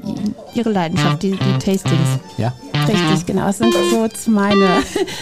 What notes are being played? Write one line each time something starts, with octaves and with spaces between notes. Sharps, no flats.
D3
C3
C3
D3
F3
D#3
F4
G4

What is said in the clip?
ihre Leidenschaft, die, die Tastings. Ja. Richtig, genau. Das sind so meine